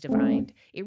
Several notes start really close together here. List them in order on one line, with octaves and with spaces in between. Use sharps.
C4 A3 G#3 C#4